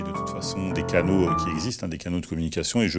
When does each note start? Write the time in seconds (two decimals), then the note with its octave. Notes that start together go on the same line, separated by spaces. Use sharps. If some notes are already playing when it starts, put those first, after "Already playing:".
Already playing: G3
0.14 F1 C#6
0.43 F1
0.70 F1
0.99 D#2
1.27 E2 D6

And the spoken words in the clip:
de toute façon, des canaux euh, qui existent, hein, des canaux de communication, et je